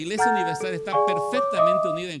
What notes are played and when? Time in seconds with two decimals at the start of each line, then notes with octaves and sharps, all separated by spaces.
0.18 A4 F#5 A#5 F6 G6 A6
0.61 A4
0.92 G#4 D5 F5 G#5 C#6
1.34 C#5 D6
1.57 D#5 E5 D6 D#6